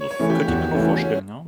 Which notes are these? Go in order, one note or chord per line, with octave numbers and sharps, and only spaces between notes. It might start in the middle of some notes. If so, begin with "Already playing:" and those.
Already playing: C#5
C#5
C#3 E3 A3 C#4
G4
E2 F#4
C#3 E3 A3 C#4
C#4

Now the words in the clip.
das könnte ich mir noch vorstellen, ja.